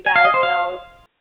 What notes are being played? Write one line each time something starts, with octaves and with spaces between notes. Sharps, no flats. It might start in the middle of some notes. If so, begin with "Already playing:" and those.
G#5
F5
D#5
C5
F5